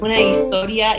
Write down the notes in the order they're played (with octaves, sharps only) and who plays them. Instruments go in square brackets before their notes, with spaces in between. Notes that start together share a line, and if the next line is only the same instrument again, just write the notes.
[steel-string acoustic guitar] G2 D3 G3 D4 A4 [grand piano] C4